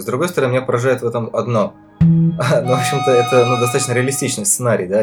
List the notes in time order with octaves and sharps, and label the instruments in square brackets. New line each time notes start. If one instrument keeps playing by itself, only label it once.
[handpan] E3
[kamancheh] F#5 D#6